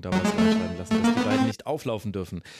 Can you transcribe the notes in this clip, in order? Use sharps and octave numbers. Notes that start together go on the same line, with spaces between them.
F#3
G#3
A3
A3
A#3
B3
C4